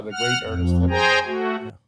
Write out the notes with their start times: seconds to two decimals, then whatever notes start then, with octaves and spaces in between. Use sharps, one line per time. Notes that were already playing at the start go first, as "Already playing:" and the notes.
0.12 F#5 F6
0.44 F2
0.90 G#4 C5 G5 G#5 A#5
1.26 A3 F#4